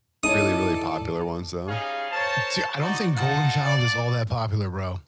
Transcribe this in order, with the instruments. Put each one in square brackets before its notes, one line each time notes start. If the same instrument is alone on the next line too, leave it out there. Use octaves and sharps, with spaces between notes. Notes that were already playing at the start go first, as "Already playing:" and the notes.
[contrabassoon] E3 [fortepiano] D#4 C#5 [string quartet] A4 D5 [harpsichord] D#6
[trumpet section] G3 C#4 D#4 G#4 F5
A#4 C5 C#5 A5
D#4 F#4 D5
D#4 F4 A4 D5 F#5 A5
D5